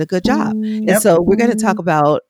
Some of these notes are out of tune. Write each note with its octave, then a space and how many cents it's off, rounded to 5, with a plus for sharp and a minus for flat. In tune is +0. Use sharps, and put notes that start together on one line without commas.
A3 -30
A3 -25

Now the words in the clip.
a good job. Yep. And so we're going to talk about